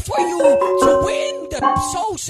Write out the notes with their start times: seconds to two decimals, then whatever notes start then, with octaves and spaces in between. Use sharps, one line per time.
0.14 F4 G#5
0.40 C#5 A#5
0.61 F#4 B5
0.82 C#4 A#4 C#5 C6
1.62 D4 G5 C6 C#6